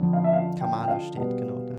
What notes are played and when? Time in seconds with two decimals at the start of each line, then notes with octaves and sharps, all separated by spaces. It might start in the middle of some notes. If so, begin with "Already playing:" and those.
Already playing: F2 D3 F3 C4
0.13 F5
0.24 E5
0.33 F5
0.61 G5
0.78 G5
0.88 F5
1.15 B2 G3 B3